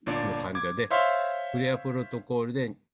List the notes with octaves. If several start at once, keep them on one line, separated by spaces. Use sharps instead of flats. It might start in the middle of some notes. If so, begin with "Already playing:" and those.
G1 A#2 D4 D5
D6 G#6
C5 C#5 E5 F5 C6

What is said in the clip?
の患者で、フレアプロトコールで